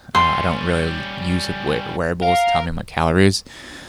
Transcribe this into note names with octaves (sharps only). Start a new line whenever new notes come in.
G3 C#4 C6
A#4 F5